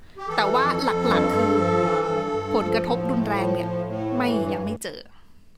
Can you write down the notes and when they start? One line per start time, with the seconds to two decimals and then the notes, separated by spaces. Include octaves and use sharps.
0.18 G4
0.28 E3 A4
0.54 F2
0.80 F2
1.05 G2
1.30 G2
1.56 F3
1.81 E3
2.06 G2
2.32 G2
2.58 F3
2.84 A2
3.08 A2
3.33 F3
3.59 A2
3.85 A2
4.11 E3
4.36 G2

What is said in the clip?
แต่ว่าหลักๆคือผลกระทบรุนแรงเนี่ยไม่ยังไม่เจอ